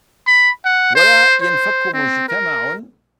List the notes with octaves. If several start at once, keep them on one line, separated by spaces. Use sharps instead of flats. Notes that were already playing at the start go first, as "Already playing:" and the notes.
B5
F#5
C5
C5
C4
A#4